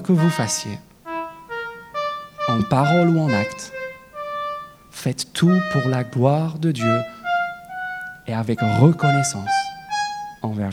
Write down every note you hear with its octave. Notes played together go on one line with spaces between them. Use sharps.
D#4
E4
A#4
D5
D5
F5
C5
C5
D5
D#5
E5
F5
F#5
F5
F5
G5
G#5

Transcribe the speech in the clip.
que vous fassiez, en parole ou en acte, faites tout pour la gloire de Dieu et avec reconnaissance envers